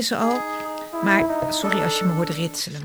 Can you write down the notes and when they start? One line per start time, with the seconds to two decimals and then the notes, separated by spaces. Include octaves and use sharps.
0.22 D#4 G#4
0.93 E4
1.28 D#4
1.62 D4 A4